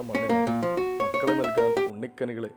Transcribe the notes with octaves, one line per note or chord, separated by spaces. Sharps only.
C#4
A#3
A#2
F3
F#4
C#5
C#5
D#4
E5
A#4
G4